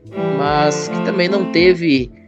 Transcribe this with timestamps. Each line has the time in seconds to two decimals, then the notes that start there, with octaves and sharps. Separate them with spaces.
0.13 E3 G3
0.50 D3 F3
0.88 F3 A3
1.27 A3 C4